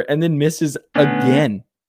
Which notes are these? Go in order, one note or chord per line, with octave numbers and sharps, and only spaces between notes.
D3 A3 B3 C#4 D4